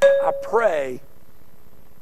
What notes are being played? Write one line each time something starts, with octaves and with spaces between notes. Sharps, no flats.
C#5